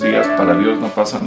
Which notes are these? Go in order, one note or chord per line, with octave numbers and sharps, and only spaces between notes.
C#5
E5
D4